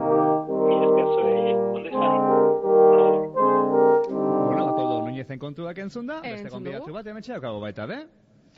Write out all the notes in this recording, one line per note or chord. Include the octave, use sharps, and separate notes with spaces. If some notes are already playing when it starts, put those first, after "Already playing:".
Already playing: C3 D#3 A#3
D#4 G4
D#3 G3 C4 G4 A#4
A#2 G3 A#3
D3 G#3 C4 G#4 C5
G4 A#4
D#3 G3 A#3 G4 A#4
D3 G#3 C4 G#4 C5
G4 A#4
D3 G3 C4 D#4 G4